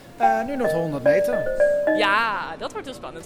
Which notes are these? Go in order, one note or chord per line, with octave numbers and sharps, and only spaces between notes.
F4 G5
A#4 D#5
F4 D5
D#5
C5
D5
D#4 D#5